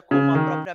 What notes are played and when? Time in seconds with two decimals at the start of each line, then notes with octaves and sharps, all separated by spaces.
0.11 C#3
0.35 D#3